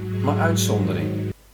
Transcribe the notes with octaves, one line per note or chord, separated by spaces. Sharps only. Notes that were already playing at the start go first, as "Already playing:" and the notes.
Already playing: G#2 F#3
G#3 G#4
D#3 D#4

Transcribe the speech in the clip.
maar uitzondering.